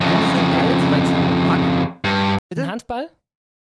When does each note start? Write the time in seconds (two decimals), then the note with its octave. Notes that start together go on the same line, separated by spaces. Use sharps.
0.01 F2 C#3
2.04 G2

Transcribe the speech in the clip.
Dann Wenn hast du die äh, zwei Kilo Hack. Ein Handball?